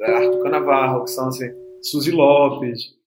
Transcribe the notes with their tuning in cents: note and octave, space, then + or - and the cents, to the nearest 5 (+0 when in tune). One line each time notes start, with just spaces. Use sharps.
F#4 +0 D5 +0